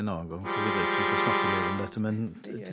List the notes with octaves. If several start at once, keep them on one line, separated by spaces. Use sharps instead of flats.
F3 G3 G#3